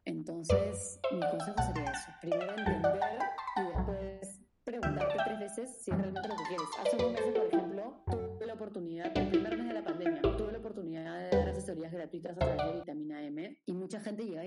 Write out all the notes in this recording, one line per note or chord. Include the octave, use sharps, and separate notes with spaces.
F#2 F#3 B4 D5
C5 E5
D5 F#5
E5 G5
B1 B2 G3 F#5 A5
A5 C6
G5
F#5 A5
D5
E5
F#5
G5
G1 F#2 E3 G3 F#5 A5
D5 F#5
F#5 A5
G5 B5
A5 C6
B5
F#5 A5
B1 A2 F#3
D2 D3 G3 E5 G5
D5 F#5
A5
E5 G5
F#2 E3 G3
F#5
G5
A5
B5
A5 C6
B5 D6
A5 C6
B4 D5
F#2 F#3 B4 D5
A4 C5
F#4 A4
E4 G4
F#2 F#3
E4
B1 A2 G3 D4 F#4
E4
E4
E4
E4
E4
A1 A2 G3 E4 G4
E2 D3 G3 G4 B4
D2 C3 F#3 C5 E5
D5 F#5